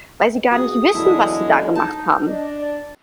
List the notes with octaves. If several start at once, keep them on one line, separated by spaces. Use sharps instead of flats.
F#4 G#4 D#6
E2 D3 F#3 G#3 E4 A5
D#4 A5
D4 D#5
D5